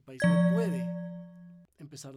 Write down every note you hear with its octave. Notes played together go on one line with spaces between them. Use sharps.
F3 D5 G#6